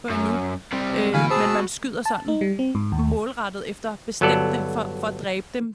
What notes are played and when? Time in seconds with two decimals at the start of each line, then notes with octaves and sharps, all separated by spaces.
0.10 F#2
0.73 C3 G3
1.14 D3 E3 A3 F#4 F5 G#5 B5
1.30 G#4 C5 A5 E6
2.05 A5
2.28 D#4
2.41 G3
2.59 C4
2.75 G#2
2.92 D#2
4.21 G1 F#3 B3 A4 D5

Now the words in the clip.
på endnu. Øh, men man skyder sådan målrettet efter bestemte for, for at dræbe dem